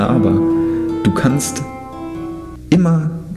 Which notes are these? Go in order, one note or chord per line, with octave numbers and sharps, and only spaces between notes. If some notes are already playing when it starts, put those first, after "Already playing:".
E3
A#3
A4
C4
E4
F#3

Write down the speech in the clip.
Aber, du kannst immer